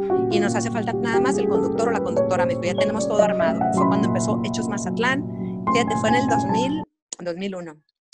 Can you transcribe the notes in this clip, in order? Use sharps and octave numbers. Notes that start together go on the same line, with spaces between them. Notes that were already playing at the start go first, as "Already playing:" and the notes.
Already playing: G3 G4
F#4
A#2
F4
A#2
G3
G4
G3
G4
G3
G#4
G#4
G3 A4
A#4
G3
B4
A#2
C#5
A#2 C5
G3
C#5
G3
D5
F#3 D#5
E5
A3
F#5
F#3 C6
B5
A#2
A#2
A#2
F#3
A#2
F#3
A3 C6
G#5
A#2
G#5
A#2
G#5
F#3 A5